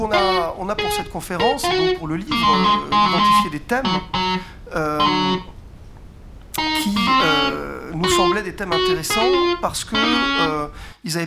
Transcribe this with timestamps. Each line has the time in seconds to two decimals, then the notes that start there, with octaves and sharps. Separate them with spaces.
0.14 F4
0.18 F#4
0.79 G#4
1.40 A#4
1.64 F4
1.71 F#4
2.32 A#3
2.43 G#3
2.53 F#3
2.64 G#3
2.92 G#3
3.05 F#3
3.18 G#3
3.85 F#3
4.15 F#3
5.00 G#3
5.06 F#3
6.58 D#4
6.96 A#3
7.08 C4
7.20 C#4
8.04 F#4
8.11 F4
8.72 F#4
9.10 G#4
9.21 F#4
9.33 F4
9.95 C#4
10.03 D#4
10.13 C#4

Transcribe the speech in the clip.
on a, on a pour cette conférence et donc pour le livre identifié des thèmes qui euh, nous semblaient des thèmes intéressants parce qu'ils euh, n'avaient